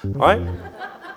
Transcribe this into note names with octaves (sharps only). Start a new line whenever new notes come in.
G2
C#3
F2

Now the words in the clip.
All right?